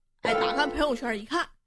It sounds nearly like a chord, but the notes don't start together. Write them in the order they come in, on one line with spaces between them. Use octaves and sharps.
B4 F5 A4 G5 F4